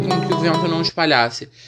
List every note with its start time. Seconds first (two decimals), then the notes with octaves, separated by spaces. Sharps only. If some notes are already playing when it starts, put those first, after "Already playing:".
Already playing: C#3 E3 G3
0.11 F#4
0.32 E4
0.54 E4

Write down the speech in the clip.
com que o vento não espalhasse.